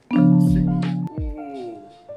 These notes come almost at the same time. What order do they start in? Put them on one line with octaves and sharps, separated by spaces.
B3 D4 F3 C#3